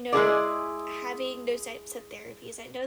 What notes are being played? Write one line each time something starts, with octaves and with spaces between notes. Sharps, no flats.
G#3 E4 G#4 D5